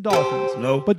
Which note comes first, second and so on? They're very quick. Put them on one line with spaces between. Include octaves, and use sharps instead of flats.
G4 A4 C5